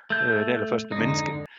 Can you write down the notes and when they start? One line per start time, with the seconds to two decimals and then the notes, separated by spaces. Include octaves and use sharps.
0.10 A3 G6
0.92 F2 G#2 D3 D#4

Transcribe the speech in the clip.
øh, det allerførste menneske.